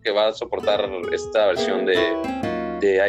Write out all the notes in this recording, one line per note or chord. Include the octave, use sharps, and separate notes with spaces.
B3 A4
G#4
A#3 B3 G#4 A#4 E5 G5
E4 G4 A#4 B4 C#5 E5
C4 C#4
F#3 A#3 C#4 D#4 F4 F#4